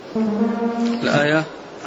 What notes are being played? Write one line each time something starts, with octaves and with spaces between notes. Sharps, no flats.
A3
G#3
A#3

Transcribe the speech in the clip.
الآية؟